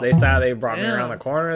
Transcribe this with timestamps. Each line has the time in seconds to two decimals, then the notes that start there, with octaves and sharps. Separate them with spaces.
0.12 E3
0.18 A#2
0.24 E2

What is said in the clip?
They sat. They brought me around the corner.